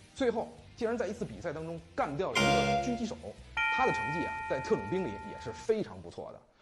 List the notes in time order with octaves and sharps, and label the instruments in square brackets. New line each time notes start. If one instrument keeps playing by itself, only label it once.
[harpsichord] C#2 A#4 C6 [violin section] F5
[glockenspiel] A5 F6 A#6 D7 D#7 G7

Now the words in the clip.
最后竟然在一次比赛当中干掉了一个狙击手，他的成绩啊在特种兵里也是非常不错的，